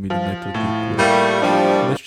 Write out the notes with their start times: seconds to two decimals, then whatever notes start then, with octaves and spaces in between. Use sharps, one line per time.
0.10 F3
0.54 A2
0.98 G3 A3 A#3
1.42 F3 G3 D4